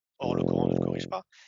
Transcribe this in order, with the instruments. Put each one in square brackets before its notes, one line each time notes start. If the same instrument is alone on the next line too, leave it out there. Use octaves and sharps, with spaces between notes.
[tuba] F1